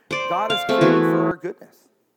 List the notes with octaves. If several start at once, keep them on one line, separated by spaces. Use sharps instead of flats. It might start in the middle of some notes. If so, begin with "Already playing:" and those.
C5 D5
F5
A3 C4 G#4
E3 B3 F#4